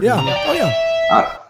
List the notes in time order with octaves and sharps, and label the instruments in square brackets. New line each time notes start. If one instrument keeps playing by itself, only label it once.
[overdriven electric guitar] A#5
D5
G5
C#5
E5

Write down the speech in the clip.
Yeah. Oh yeah. Uh,